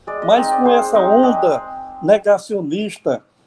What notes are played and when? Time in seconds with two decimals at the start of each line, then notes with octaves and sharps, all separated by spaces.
0.07 G#3 D5
0.22 D#5
0.36 C4 D#4 D#5
0.51 D5
0.65 G#3 C5
0.94 C4 D#4
1.23 G#3 D5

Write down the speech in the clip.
Mas com essa onda negacionista